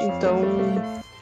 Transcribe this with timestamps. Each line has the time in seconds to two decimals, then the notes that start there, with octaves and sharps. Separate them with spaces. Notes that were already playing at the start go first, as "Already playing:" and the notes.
Already playing: C#5 F5
0.09 F2
0.26 A3
0.43 A3
0.59 A3
0.76 A3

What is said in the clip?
Então.